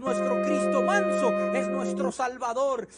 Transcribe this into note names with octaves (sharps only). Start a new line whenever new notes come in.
G3 F4 C5 D#5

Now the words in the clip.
nuestro Cristo manso es nuestro Salvador,